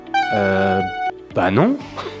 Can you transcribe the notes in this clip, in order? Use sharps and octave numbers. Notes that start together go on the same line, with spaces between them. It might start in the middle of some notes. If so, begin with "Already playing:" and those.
G5
F#5